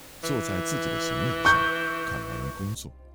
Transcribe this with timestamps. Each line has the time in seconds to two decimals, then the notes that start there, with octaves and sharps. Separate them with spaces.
0.24 E3
1.45 C#6 G6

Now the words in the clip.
坐在自己的行李上看男人工作，